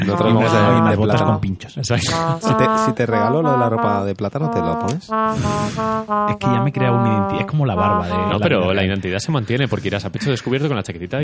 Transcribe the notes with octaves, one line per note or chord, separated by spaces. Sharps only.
F3
E3
D#3
E3
A3
A#3
B3
A#3
A#3
A3
G#3
A3
G#3
G3
G3
G#3
G#3